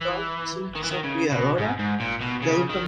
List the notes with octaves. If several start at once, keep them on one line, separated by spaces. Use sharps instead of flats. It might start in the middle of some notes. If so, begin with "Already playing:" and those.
Already playing: E3
D#3
E3
D#3
C#3
B2
G#2
G#2
A#2
B2
C#3
D#3